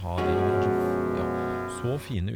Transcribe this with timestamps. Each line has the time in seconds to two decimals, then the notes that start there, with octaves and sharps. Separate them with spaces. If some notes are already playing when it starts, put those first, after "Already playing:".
0.18 F#2 B2 F3 G#3 C#4 F#4